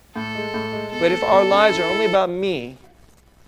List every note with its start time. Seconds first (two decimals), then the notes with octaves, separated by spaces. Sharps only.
0.16 A2 A4
0.35 G#3
0.54 A2
0.72 G#3
0.92 B2 A4
1.12 A3
1.31 B2
1.50 C#4
1.70 E4
1.89 E4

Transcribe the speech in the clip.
But if our lives are only about me